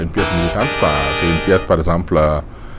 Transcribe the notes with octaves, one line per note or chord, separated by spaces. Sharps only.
G2 E3 A#3
D4 G4 G#4 A#4 D5 D#5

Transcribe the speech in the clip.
Une pièce militante quoi. C'est une pièce par exemple euh,